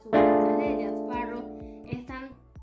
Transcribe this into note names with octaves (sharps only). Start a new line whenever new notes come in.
A3 D4 F4 G#4